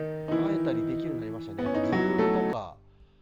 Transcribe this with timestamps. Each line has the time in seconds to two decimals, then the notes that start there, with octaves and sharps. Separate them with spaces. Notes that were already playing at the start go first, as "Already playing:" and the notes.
Already playing: D#3 D#4
0.28 D#4
0.31 E3 E4
1.59 B3
1.66 C#4
1.75 D#4
1.83 E4
1.92 F#3 F#4
2.18 A3 A4